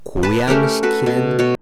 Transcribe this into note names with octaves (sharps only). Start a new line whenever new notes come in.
B4 A5
A3 C#4 G4 A#4
F#4 A4 B4
B2
B2 C#5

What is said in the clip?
고양시키는